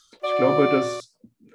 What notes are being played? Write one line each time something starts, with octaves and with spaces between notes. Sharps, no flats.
F#4 D5